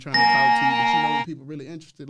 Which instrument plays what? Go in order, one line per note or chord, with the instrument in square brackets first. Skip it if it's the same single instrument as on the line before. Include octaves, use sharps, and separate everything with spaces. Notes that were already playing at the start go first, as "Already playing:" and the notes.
[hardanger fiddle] A#3 [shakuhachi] G#5 [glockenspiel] A#6